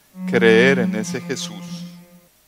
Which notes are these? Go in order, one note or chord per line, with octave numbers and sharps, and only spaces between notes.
F#3
F3
F3